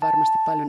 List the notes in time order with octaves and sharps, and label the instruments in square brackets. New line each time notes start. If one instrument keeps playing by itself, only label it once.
[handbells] A5